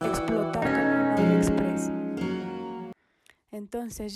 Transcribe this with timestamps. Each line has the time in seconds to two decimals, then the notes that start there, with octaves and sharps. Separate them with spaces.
0.01 E3 F#4 D5 G5
0.62 B2 A3 C#4 D#4
1.17 F3 F#3 G#3
2.17 F#3 A#3